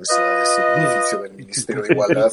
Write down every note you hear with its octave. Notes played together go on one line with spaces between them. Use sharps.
F4 B4 D#5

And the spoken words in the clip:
Esa es el edificio del Ministerio de Igualdad.